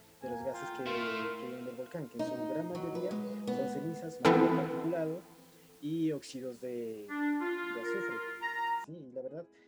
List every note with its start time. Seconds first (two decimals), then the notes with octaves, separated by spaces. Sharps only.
0.22 A#3 G#5
0.54 F4 G5
0.86 A3 E4 A#4 F5 C6
2.19 D#4
2.75 F#3
2.95 B4
3.11 G#3
3.47 B3
4.25 E3 B3 C4 A4
7.09 D4
7.41 F4
7.83 A#4
8.09 F4
8.41 A#5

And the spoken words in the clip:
de los gases que, vienen del volcán, que en su gran mayoría son cenizas, material particulado y óxidos de, de azufre. Sí, la verdad